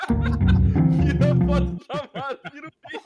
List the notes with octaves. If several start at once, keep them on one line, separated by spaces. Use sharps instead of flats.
G#1 D2 A#3
D1 C2 F#2
D3 E3 A3 C4
D#2 D3 F3
C3 F3
C2 F3